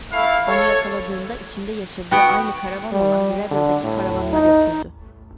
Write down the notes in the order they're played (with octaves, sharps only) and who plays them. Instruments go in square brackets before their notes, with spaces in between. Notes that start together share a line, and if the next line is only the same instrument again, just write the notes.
[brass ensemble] A3 E4 F5
A4 C#5
[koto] B3 F#4 [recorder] G5
[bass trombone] G3
D3
A2
D#4